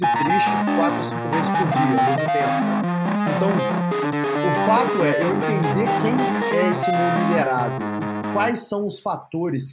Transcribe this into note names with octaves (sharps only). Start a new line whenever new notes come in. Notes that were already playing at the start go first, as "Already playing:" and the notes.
A#2 G#5
A#5
A#2 G#5
G#3
D4
A#2
A#2
G3 A#5
D#3 G#5
F5
C4 G5
D#3 G5
F5
D#3 D#5
F5
C4
G#3
F3
G#3
F3 D5
G#3
C5
F3
D3 G#4
D3
G#4
D4
G3 G4
D3 A#4
G#4
D3
D5
G2 C5
D#3 A#4
G2 G#4
D#3 G4
G2
G4
G#3
A#4
G#3 G#4
C3
F5
C3
G#3
C3
C3
G#2
G#2
G#2